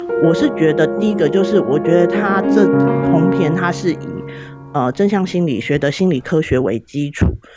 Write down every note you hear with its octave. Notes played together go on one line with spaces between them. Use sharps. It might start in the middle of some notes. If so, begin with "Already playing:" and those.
Already playing: F4
A#4
C#5
G#3
F4
A#4
C#5
G#3
F4
A#4
C#5
G#3
F4
A#4
C#5
G#3
A#3
C#4
A#4
C#3
A#3
C#4
A#4